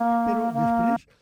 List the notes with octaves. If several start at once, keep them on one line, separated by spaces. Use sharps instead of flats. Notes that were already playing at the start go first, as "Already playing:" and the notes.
Already playing: A#3
A#3